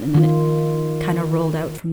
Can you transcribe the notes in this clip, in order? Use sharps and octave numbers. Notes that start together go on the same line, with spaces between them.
D#3 F4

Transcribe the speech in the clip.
and then it kind of rolled out from